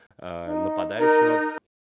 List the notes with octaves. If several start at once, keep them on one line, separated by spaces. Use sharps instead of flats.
D#4
D#4 A#4